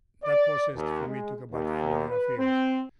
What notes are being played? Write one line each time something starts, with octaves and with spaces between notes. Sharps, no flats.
D5
D#2
G#3
D#2
B4
C4